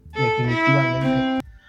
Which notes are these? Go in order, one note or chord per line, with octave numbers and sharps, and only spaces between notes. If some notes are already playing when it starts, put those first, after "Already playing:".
A4
E4
C4